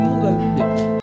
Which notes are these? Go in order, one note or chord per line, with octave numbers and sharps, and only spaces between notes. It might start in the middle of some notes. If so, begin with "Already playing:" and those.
Already playing: A2 E3 B3 E5 G5
B3
A3
A3
A3 C5 E5
A3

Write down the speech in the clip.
le monde va bien.